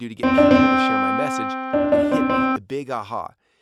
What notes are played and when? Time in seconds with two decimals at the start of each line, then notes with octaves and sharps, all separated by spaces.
0.23 C4
0.38 D4
0.51 C4
1.73 D4
1.92 D4
2.12 C4
2.30 C4